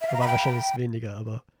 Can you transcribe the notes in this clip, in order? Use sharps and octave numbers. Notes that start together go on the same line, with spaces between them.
E5
F5
A#5
B5
G5